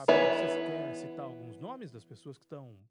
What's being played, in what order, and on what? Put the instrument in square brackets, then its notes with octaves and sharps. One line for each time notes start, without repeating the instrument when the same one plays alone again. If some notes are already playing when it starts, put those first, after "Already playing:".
[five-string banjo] E3 B3 C#5 E5